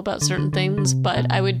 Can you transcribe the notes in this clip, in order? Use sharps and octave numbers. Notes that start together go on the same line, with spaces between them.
D3
D3
D3
D3
C3
B2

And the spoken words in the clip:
about certain things but I would